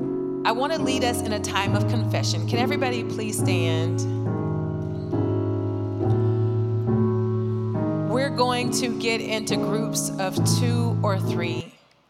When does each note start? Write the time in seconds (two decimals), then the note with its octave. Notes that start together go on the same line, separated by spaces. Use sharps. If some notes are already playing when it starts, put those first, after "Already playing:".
Already playing: C#3 F#3 B3 E4
0.76 F#2 C#3 G#3 D#4
1.64 A2 G#3 D#4
2.51 C#3 F#3 A3 E4
3.38 A2 F#3 C#4
4.25 F#2 D#3 G#3
5.12 G#2 F#3 C#4 E4
6.00 A2 F#3 B3 E4
6.87 A2 F#3 A3
7.74 D#3 G#3 D#4
8.61 C#3 F#3 A3
9.49 D#3 G#3 C#4
10.36 A2 E3 B3 E4
11.23 B2 A3 E4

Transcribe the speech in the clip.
I want to lead us in a time of confession. Can everybody please stand? We're going to get into groups of two or three,